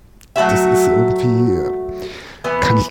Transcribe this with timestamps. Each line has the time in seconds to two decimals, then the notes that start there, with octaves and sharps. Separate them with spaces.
0.36 F#3 A3 F#4 E5
2.44 E3 B3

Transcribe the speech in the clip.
das ist irgendwie, kann ich